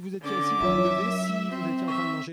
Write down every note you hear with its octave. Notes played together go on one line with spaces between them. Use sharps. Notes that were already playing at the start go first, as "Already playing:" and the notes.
D3 C#4 D6
F#3 E4 F4 C#5 E5
A#4
C4
E5 C#6